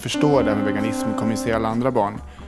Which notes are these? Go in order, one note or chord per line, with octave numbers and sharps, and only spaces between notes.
C4 D4